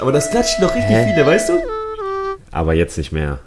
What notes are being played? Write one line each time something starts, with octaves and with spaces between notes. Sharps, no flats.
E5
B4
A4
A4
G4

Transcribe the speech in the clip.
Aber das klatschen doch richtig Hä? viele, weißt du? Aber jetzt nicht mehr.